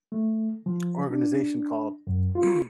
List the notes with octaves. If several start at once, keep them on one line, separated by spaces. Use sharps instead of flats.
A3
F3
D4
F#2
F4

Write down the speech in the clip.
organization called